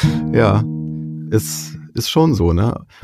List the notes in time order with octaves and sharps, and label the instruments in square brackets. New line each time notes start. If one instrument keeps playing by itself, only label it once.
[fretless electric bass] D#3 A#3